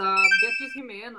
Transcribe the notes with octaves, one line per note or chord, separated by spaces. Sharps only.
E7
D7
G6
E7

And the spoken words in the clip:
a Beatriz Rimeno,